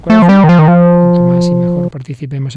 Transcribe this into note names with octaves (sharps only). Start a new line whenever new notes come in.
A3
F3
G3
D#3
F3
D#3
F3